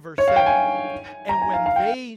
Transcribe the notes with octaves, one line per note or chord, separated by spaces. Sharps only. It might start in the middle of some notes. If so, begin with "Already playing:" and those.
C#5
F5
G5
G#5
A#5
G#5
F5
F5
G5